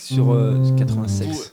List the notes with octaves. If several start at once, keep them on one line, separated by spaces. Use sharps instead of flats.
C3
C3
A2
G2